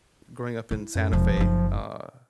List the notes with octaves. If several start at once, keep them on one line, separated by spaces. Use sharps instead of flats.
E4
F#2
E1 F3
F#1 D#4